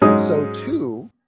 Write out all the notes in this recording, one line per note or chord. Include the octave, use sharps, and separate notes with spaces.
G#2 F#3 G#3 C#4 D#4 D#6